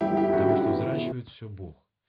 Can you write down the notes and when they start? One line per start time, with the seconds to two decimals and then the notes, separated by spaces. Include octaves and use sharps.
0.01 G1 E4 G4
0.17 E4 G4
0.33 F#2 D3 F#4
0.49 E4
0.65 E2 E4
0.97 B2